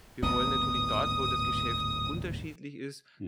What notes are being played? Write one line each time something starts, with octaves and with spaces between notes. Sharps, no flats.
D1 G#1 B3 D#6